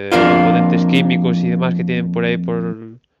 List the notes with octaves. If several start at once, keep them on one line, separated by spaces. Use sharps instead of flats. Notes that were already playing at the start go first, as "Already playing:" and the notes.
F2 G#2 A#3 D4 F4